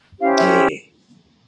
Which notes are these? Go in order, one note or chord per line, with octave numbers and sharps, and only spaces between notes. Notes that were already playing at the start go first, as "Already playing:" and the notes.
C#4 E4 G4 C5 F5
E5